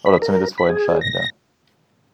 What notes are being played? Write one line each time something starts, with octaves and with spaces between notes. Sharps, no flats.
B5
A#4
B5
G#4
A#6